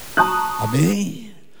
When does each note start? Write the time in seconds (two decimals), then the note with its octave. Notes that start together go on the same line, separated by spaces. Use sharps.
0.17 A5 A#5 C#6 D#6 F#6